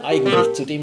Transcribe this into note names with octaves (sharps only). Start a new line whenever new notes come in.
G4
G3
F3 A#4